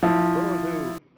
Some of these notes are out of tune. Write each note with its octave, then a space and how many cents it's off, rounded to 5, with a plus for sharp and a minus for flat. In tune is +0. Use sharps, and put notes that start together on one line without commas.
F3 +0 E4 -10